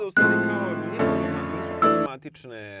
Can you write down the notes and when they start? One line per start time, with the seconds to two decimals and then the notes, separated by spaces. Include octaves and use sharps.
0.17 A2 F3 G#3 C4 F#6
0.99 F2 D3 F3 A3 C#4
1.82 E3 A3 D4 E6